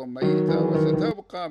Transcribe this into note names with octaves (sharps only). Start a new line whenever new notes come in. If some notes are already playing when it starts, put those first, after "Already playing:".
D#3 F#3
E3
D#3
D#3